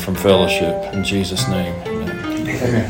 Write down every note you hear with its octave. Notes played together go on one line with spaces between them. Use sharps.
F2
G3
F5
C3
C5
A3
F4
D#4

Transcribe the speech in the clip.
from fellowship. In Jesus' name, amen. Amen.